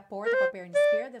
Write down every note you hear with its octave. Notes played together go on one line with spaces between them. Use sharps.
A#4
C5
D5